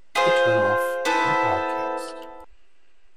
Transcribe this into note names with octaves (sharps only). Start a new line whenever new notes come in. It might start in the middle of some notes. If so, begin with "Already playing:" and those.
F4 G#4 C5
B3 E4 A4 C5